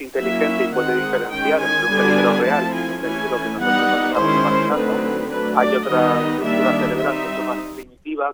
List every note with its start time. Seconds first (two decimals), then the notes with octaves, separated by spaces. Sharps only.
0.18 F#3 A#3 C#4 E4 E5
0.75 D#3 G#3 C4 D#4 F#5
1.31 D#3 G#3 C#4 G5
1.61 G#5
1.88 D3 G3 B3 D4
2.45 F3 A3 C4 E4 A5
2.74 G#5
3.02 E3 A3 C#4 E4 G#5
3.59 G3 B3 D#4 F#5
4.16 D#3 G#3 C#4 E4 C5
4.73 D3 F#3 A3 C4 D#4 B4
5.30 F#3 A3 D4 B4
5.58 D5
5.86 D#3 G3 B3 D#4 D#5
6.43 D#3 G3 A#3 D4 E5
7.00 G3 C4 D#4 E5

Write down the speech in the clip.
inteligente y puede diferenciar entre un peligro real y un peligro que nosotros nos estamos imaginando, hay otra estructura cerebral mucho más primitiva